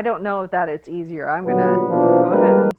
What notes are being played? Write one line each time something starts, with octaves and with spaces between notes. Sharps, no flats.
A#2 D3 F#3 G3 B3
B2 E3 F3 A#3 D4
G3 G#3 A#3 G4 A#4 B4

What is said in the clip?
don't know that it's easier i'm gonna go ahead and